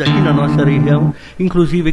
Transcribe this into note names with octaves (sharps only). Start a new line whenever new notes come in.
D#2 D3